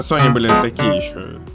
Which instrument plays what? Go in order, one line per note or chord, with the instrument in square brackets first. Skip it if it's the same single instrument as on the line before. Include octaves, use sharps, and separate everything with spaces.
[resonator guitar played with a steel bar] C#3
F3 G#3 B3
D3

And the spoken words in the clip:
Sony были такие еще.